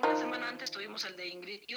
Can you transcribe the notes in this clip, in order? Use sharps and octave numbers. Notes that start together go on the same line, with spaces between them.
D#3 F3 D#4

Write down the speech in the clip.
una semana antes tuvimos el de Ingrid y